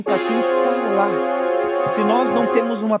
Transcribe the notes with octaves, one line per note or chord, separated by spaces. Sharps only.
C4 F4 F#4 G#4 C#5